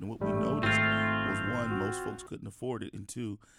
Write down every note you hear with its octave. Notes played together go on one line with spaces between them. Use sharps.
A1 G3 A3
G#1 C4 F4
F#4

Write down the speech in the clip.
And what we noticed was one, most folks couldn't afford it, and two,